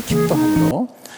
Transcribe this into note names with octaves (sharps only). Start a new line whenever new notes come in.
C#3 E3 A#3 G#4
D#4
E3 C#4